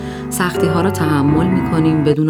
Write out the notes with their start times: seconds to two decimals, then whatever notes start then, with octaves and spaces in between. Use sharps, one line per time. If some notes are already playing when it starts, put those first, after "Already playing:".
Already playing: D2 D3 G3 B3
0.54 G2 D3 F#3 A3 D4 G4
0.79 F#4
1.04 E4
1.28 D2 C3 G3 B3 E4
1.52 C4
1.76 E4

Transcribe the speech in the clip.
سختی ها را تحمل می کنیم بدون